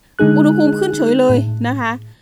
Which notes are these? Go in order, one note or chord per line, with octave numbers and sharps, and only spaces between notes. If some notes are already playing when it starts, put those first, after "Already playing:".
D3 G#3 D#4 G#4 F#6
A2